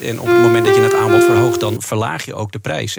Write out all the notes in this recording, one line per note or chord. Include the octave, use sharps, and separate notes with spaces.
F4
G4
F4